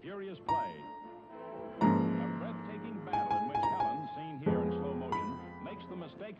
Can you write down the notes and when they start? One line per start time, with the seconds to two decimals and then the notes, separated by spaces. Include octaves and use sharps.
0.49 A#5
1.81 G#2 F3 A#3 C#4 A#5
3.13 G#5
3.31 G#5
3.55 G#5
3.63 A#5
3.80 G#5
4.46 F2 F3 G#3 B3
5.12 B5